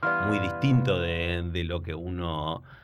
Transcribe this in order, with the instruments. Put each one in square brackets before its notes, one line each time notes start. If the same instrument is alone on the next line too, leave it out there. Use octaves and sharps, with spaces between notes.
[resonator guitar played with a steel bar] E3 G3 B3 [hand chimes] D5 F5 C6 [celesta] F6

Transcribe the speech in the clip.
muy distinto de, de lo que uno